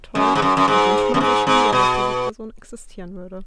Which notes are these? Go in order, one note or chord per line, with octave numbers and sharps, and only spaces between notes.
F#2
G#2
F#2
F#2
G#2
F#2
G#2
G#2
B2